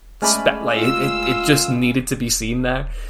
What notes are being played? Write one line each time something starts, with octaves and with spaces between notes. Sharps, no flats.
G#3 A3 C#4 D5 G#5 B5
F4 E6